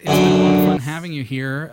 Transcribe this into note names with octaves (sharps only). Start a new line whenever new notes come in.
F#2 D3 F#3